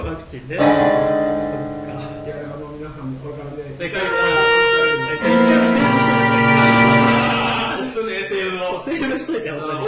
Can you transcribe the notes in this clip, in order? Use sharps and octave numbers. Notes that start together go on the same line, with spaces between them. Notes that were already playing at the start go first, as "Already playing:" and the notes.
G#2 D3 D#3 G#5 A#5 B5
A#4
F3 A#3 B3 E4 A#4 C5
A#2 C#3 G4 A#4 D5 B5